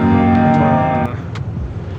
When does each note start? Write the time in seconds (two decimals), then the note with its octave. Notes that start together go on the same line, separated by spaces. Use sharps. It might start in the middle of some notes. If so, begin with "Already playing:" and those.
Already playing: F#2 D#3 A#3
0.12 A#3
0.35 D#3
0.57 D#3
0.77 A#3